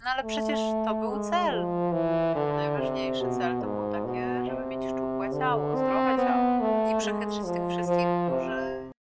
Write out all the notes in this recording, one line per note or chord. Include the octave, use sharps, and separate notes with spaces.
A3
G#3
F3
E3
D3
C3
B2
G#2
B2
C3
D3
C4
B3
A3
G#3
F3
F3
C3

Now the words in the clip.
No ale przecież to był cel najważniejszy cel to było takie, żeby mieć szczupłe ciało, zdrowe ciało i przechytrzyć tych wszystkich, którzy